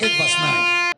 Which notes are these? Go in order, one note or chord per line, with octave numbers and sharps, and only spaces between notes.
F4